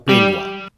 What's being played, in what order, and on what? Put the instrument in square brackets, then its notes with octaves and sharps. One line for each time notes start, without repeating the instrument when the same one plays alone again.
[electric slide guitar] G3